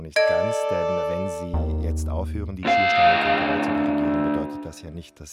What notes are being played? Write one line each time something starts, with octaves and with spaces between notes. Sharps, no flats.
A4 D5 D#5 G#6 D7
D#2
D2 F5